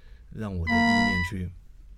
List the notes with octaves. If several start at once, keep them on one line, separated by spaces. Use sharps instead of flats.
A#3 B5